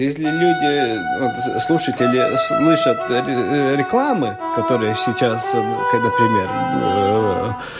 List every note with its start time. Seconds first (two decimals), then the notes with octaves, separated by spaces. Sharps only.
0.24 F#5
0.92 F#5
1.97 E5
3.00 F#4
3.35 F#4
4.39 E4
4.73 F#4
5.42 G4
5.77 B4
6.12 B4
6.47 C4
6.81 C4
7.16 B3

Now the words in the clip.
Если люди, вот, слушатели слышат рекламы, которые сейчас, например, э,